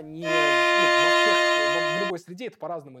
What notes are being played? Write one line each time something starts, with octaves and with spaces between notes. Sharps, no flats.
F4 D#5